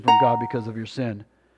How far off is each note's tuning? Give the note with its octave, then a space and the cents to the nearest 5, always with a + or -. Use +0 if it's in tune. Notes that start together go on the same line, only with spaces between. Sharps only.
F#5 +0 A#5 +0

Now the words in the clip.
from God because of your sin?